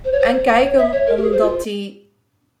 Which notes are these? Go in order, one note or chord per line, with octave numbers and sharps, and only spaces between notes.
C5
C#5
C5
C#5
E5
C#5
A#4
G4
G#4
C5
F4